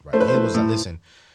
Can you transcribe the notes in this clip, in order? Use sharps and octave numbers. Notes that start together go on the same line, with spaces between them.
A3 C5
B4
C5
A3
A2